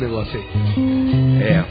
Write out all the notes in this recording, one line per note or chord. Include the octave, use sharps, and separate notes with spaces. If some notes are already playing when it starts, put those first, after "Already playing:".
G#2
C4
C3
E3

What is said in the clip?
negócio aí? É,